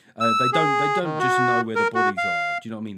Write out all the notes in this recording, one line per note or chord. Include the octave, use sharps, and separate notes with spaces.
E6
G#4
D#3
F#4
A#4
F#4
F5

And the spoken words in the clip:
Uh, they don't. They don't just know where the bodies are. Do you know what I mean?